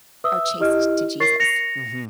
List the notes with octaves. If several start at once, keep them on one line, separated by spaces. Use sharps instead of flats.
B4 E5 D#6 E6
E4 G4 D#5 F6
A#4 C#5 C#6 A6 C7
A#6 C#7 F7